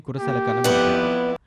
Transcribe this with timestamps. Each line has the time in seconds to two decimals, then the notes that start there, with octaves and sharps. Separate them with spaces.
0.18 A#3 G4
0.64 F2 B3 E4 D5 F#5